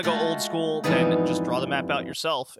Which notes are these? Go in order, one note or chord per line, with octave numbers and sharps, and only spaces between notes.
G#3 A3 F4 F#4
F2 G#2 E3 G3 B3 D#4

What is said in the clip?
to go old school, then just draw the map out yourself,